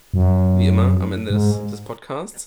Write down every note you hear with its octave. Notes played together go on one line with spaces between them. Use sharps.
F#2
G#2